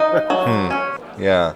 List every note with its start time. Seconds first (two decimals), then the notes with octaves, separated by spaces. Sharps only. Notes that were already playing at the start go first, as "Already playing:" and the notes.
Already playing: D#4 D#5
0.30 F#3
0.70 C#4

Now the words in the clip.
hmm. Yeah.